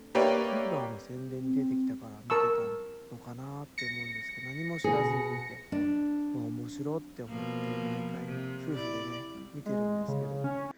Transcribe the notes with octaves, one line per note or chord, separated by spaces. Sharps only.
A#3 G4 B4 C#5 D5 E5
C4
A#4 A5 C#6 E6
A#6 C#7
B2 G#4
D4
B2 F3 A#3
C3
E4 D5
G#3
C#3
C#4